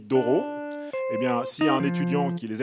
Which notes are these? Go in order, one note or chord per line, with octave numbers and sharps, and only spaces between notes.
D4
C5
D#4
F3